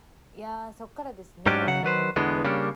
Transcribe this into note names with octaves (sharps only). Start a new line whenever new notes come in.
G#2 F#3 G3 C#4 D4 G4
C#3 F#3 F#5
D#3 F#3 B4 C5
E2 D3 E3 G#3 B3
C#3 G3 A#3 C#4 D4